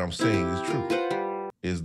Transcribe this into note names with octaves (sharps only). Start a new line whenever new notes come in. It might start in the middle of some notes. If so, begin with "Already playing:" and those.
C4 E4 G4
G4
F4 A#4
F4 B4 C5 F#5
G3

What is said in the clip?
I'm saying is true, is